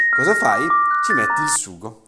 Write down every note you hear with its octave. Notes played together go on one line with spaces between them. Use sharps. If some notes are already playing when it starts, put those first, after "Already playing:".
Already playing: A#6
F6
A#6
D6
D6
F#6
A6
A#5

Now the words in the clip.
cosa fai? ci metti il sugo